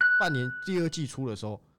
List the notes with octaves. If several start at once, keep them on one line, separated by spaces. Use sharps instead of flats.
F#6